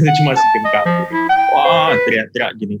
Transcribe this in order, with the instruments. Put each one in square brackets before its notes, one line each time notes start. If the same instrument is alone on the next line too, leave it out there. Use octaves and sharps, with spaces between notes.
[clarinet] F#5
A5
D#5
F3
E4
G5
C5
B4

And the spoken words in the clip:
cuma sedengkal gini. Wah, teriak-teriak gini.